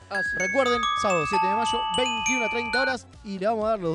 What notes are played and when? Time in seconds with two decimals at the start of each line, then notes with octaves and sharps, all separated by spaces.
0.15 G#6
0.40 C#7
0.66 D#6
0.83 D6
1.10 E7
1.33 A5
1.66 F#7
1.94 F#7
2.06 D#7
2.26 D7
2.73 F#6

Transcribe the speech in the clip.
Así. Recuerden, sábado 7 de mayo, 21 a 30 horas, y le vamos a dar los